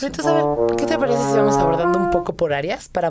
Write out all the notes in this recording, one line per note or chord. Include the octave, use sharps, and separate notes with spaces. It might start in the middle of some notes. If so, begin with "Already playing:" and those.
D3
A#2
C#3
F4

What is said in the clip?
Pero entonces, a ver, ¿qué te parece si vamos abordando un poco por áreas para